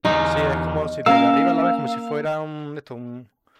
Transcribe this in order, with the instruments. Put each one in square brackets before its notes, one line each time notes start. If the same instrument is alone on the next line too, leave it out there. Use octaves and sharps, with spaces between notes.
[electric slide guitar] E2 G4 D#5 [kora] D#4
[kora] A#3 A#4 [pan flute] C#4 [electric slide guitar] F5 [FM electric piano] E6